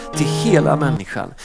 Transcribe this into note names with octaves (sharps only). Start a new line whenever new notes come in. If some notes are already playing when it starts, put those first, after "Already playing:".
Already playing: A#3 C#4
D#3 G#3 D#4
D#3 A#3
D#3